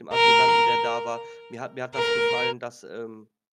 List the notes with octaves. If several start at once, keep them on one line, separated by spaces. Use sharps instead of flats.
A#4
A#4